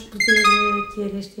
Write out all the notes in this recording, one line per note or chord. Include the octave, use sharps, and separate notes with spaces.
C7
G#6
C7
D#6